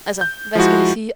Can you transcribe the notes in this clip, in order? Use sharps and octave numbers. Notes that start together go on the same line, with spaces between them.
G6
F3 G#3 E4 F#4